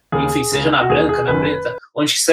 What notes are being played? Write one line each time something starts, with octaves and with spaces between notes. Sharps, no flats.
D#2 C#3 G#4
C#2 C#3
F#4
D#2 D#3 G#4
G#4
F#1 F#2 D#3 B4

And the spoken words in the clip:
Enfim, seja na branca, na preta, onde,